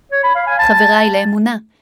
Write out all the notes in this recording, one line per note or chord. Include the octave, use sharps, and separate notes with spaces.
C#5
B5
F5
G#5
A5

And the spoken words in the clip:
חבריי לאמונה,